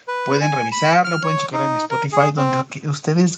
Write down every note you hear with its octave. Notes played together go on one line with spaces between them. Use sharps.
B4
G#5
B5
F6
C#5
D#4
A#4
G#4
C4